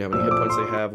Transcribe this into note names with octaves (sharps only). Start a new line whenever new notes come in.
A#2 F3 A3 C4 E6
D6
C6